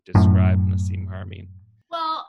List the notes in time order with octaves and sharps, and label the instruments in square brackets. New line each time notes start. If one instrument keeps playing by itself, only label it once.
[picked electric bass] F#2 A2